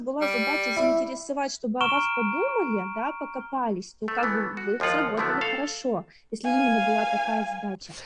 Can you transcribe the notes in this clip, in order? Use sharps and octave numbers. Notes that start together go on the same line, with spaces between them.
G3
E4
A#5 C#6 F6 D7 E7 G7
A3
E3 A3 B3
F#4
D#2 F3 G#3 F4 F#5
D3 F3 F#3 A3 B3 E4
A4 F5
F5 G#5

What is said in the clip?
была задача заинтересовать, чтобы о вас подумали, да, покопались, то как бы вы сработали хорошо, если именно была такая задача.